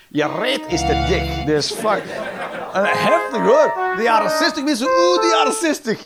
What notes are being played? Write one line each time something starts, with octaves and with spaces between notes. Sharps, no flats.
D#4
C#2 E3 F5 F#5
G#4 C5
D5 E5 A#5
F#4
D4 D#4
C5
A4